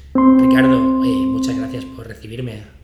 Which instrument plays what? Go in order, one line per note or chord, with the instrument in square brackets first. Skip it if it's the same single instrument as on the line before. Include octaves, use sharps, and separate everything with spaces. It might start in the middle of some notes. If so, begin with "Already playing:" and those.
[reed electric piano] C4 C6